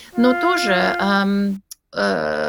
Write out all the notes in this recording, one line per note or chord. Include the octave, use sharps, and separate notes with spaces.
F4